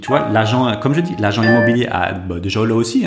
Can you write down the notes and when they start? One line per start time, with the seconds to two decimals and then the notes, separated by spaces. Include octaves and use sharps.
0.08 D#5 G#5
1.43 F3 D5 G5 A6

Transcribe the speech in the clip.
Tu vois, l'agent, comme je dis, l'agent immobilier a bah, déjà là aussi.